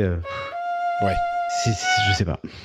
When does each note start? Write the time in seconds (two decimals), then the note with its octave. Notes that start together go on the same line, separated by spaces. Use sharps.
0.24 C#5
0.56 F5
1.81 F#5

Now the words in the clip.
Euh, ouais. je sais pas.